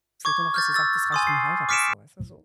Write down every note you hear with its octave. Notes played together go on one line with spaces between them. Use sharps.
C#6 D6 G#6
F6 G6 A6
E6 A6
G#5 C6 D#6
C7
D6 F6 B6 C#7 D7 E7